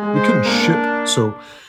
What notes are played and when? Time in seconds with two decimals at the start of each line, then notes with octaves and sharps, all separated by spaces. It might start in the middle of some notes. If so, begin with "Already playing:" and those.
Already playing: G#3
0.15 C5
0.45 A#3 D4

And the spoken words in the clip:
We couldn't ship. So